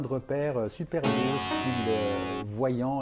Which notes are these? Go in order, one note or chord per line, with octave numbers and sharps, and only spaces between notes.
A2 C#3 A3 C#4 F#4
D#4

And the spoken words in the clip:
de repère super beau, style voyant